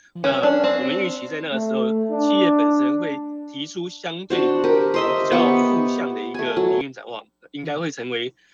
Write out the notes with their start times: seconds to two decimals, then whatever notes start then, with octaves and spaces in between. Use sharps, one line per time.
0.24 C#4
0.43 D4
0.64 C4
1.52 A3
2.10 D4
4.30 D4 F#4 C5
4.64 G4 A#4
4.94 C5 D#5 E5
5.32 B3 G4 C#6
6.34 A3 G#5
6.57 F#3